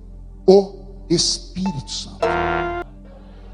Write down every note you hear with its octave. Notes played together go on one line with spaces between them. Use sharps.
A5
E2 A#3 F4 A#4 E5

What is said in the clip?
o Espírito Santo.